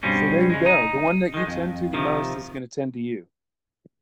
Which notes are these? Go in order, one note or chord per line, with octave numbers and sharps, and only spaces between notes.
G2 B2 G3 C4 C#4
C#3 G#3
D#4
D#3 G#3
F2
C3 D#3 F3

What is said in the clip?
So there you go. The one that you tend to the most is going to tend to you.